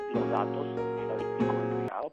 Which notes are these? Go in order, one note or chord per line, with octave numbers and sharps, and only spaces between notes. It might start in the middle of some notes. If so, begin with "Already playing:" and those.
Already playing: G#4
A#2 F#3 A#3 C#4
A#4
G#4
G#4
A#2 F#3 C4 G#4
F#4